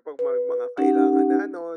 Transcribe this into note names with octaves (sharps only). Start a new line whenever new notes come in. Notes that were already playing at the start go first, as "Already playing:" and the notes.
B4
C#4 D#4 G4 F#5